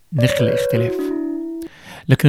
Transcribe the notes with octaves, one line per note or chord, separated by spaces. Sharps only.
D5
C#5
B4
C#5
F#4
E4
D4
E4